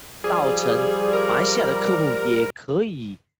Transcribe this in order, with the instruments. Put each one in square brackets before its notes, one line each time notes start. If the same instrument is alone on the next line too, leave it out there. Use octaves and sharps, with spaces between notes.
[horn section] F3 G3 [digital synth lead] G#4
[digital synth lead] A#4